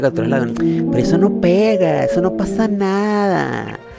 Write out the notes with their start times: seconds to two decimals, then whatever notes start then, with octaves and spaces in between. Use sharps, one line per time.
0.09 E3
0.25 A#3
0.40 A#3
0.56 E3
0.72 A#3
0.87 C#4
1.02 G3
1.18 A#3
1.34 A3
1.49 A4
1.64 C#5
1.81 A4
1.96 C#5
2.11 A3
2.27 E4
2.42 G3
2.57 G3